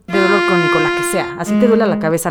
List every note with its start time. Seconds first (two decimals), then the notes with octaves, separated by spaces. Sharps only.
0.12 F4
1.46 G#3